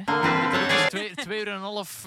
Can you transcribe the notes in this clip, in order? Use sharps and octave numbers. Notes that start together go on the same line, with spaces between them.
D3 A#3
G3 C4 B4
A4 C#5 F#5
G#4 C#5 D5 F5 F#5 G#5